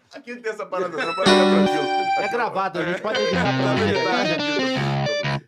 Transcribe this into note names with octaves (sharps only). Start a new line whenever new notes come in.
E6
G3 D4 F#4 B4
G5
C5
F2
C3
G2
A#4
B3
D#4
D4
C4
C#2
D5
C#2